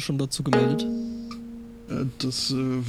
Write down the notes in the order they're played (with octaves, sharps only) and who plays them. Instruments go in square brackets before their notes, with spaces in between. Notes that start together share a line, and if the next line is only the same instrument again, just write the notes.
[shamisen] G#3 [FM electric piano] A#3